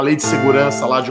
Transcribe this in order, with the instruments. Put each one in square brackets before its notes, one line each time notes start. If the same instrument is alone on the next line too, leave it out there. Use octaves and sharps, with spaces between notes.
[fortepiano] A2 [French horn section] A3 G4 [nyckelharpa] F5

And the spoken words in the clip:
lei de segurança lá de